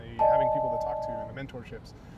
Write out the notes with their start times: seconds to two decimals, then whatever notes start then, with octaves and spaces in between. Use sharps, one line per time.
0.19 D5 D#5 G#5 A5